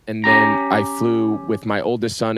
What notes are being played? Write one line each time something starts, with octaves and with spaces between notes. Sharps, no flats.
C#4 G4 A#5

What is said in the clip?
And then I flew with my oldest son.